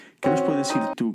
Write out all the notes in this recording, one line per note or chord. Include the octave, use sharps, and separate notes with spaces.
C4 C#4 F#4 C#5
D#4 D#5